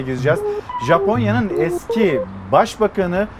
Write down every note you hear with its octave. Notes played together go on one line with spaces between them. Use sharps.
C3
G#4
B5
G4
A2
F4
A#4
C5